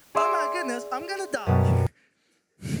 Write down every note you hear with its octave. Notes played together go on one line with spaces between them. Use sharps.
G#4 D5 E5 C6 D6 E6
F#2 B2 G3